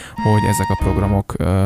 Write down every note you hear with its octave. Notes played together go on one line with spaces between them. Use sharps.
A3 A#5
C2 D#4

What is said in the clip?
hogy ezek a programok